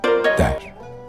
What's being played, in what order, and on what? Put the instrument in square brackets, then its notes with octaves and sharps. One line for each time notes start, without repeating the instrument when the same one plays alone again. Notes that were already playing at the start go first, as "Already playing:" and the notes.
[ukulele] F4 A#4 C5 D5
C#5 D#5